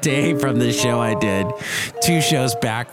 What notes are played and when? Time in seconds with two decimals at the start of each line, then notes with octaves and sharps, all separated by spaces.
0.09 D4 G#4 D5
0.77 G#4 D#5 A5 C6
1.94 A#4 F5